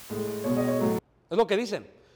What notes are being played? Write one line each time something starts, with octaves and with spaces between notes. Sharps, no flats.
A2 G#3
B2 G#3 C#5
D#5
C#5
A2 F#3 A3